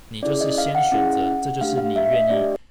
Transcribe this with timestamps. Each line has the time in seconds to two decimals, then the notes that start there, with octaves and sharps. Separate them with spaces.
0.23 C#4 E4 G#4 D5
0.41 D#5
0.58 F5
0.75 F#5
0.92 C#4 E4 G#4
1.61 A3 D4 G4 F5
1.78 F5
1.96 E5
2.13 D#5
2.29 A3 D4 G4 D5